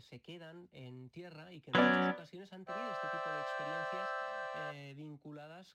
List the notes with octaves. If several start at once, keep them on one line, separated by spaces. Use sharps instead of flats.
F#3 B3 C#4 D5
C5 D5 E5 G5 E6